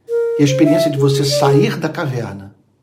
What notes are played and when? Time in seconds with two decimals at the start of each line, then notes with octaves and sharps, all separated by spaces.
0.09 A#4
0.47 C5
0.65 E5
0.96 G#4
1.30 D5
1.42 G#4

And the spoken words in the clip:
e a experiência de você sair da caverna